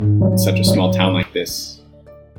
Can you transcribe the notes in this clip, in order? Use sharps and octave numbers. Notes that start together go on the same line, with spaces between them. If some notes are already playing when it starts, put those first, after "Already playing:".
Already playing: G#2
F#3
F#3